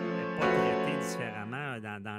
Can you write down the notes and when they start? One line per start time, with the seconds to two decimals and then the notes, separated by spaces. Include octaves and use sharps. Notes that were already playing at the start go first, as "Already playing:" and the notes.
Already playing: F3 A3 C#4
0.41 F3 A3 C#4 F#4 B4